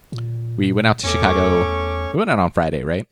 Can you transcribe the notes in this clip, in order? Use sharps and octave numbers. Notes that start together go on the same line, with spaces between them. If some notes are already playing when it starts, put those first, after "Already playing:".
A#2
E2 A3 C#4 C#5 C#6 D6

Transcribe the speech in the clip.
we went out to Chicago. We went out on Friday, right?